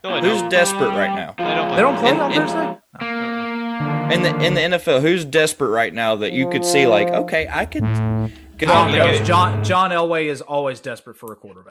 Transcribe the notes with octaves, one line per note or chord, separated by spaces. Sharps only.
A#2
G3
F3 G#3
A#3
D3 D#3 F3
F3
A2
G#2 A3